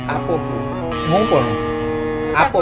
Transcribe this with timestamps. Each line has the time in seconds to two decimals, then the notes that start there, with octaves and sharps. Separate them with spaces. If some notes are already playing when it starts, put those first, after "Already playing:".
Already playing: B2
0.08 C#3
0.73 F#3
0.81 E3
0.91 A#2 D#3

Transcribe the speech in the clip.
આપો? પુ. હું પણ. આપો.